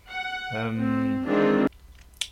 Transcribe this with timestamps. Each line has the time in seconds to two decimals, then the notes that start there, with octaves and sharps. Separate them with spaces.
0.11 F#5
0.77 C4
1.26 D#3 E3 G#3 C4 D4 F4